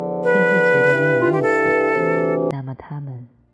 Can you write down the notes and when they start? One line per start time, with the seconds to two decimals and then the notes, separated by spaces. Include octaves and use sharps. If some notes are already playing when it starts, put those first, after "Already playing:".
Already playing: E2 D3 F3
0.23 B4
0.91 G2 E3
1.21 F4
1.31 G4
1.42 A4
1.94 D2 C3 E3